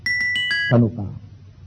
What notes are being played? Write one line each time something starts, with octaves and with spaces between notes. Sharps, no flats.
B6
B6
F#7
G#6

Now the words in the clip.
కనుక